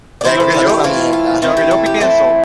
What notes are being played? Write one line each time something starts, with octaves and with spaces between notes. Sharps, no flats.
D5
E3 A3 C4 E4 C5
A4
A4
G4
E3 A3 C4 E4 F4
F4
E3 A3 C4 E4 F4
G4
A4
G4
E3 A3 C4 E4 A4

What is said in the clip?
Deja de Lo que yo, esa mierda. yo- lo que yo pienso